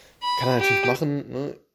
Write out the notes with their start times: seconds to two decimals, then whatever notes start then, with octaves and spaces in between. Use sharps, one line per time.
0.23 B5
0.59 G4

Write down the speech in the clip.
Kann er natürlich machen, ne?